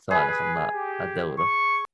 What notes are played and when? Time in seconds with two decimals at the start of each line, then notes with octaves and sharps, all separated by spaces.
0.11 G#4 B4
0.74 G4
1.39 C#6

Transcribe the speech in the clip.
ثواني خلنا أدوره.